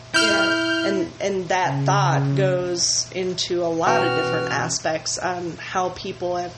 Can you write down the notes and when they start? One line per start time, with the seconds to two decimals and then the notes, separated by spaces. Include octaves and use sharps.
0.14 E4 F6 G6
1.63 C#3
3.87 B2 E3 C#4 F#4 B4 G5 F6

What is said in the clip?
Yeah. And and that thought goes into a lot of different aspects on how people have